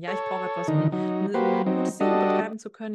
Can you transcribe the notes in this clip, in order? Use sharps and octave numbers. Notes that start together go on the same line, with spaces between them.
A4 C#5
D3 D#3 D#4
F#3 D#4
A#3 F#4 G4 B4 C5
F#3 C4 D#4
G3 D4 F#4 A4 D#5